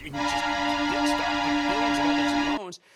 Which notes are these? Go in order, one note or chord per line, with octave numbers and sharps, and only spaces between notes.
D4 F5 G#5 A#5 B5